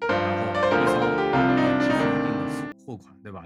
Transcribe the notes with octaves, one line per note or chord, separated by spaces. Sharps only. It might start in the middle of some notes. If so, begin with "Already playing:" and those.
A#4
G2 F3 C5
D5
C5
D2 D3 F3 A#4
C5
A#4
G4
C2 C3 F3 F4
D4
D#4
D4
D4
D#4
D2 C3 D#3 D4